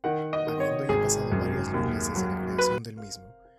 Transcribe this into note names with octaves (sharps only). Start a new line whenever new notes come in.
D#3 F#5
D#5
D#3
C#5
G#1 G#4
F#2
D#2
F#3
B4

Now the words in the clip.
Habiendo ya pasado varias lunas desde la creación del mismo,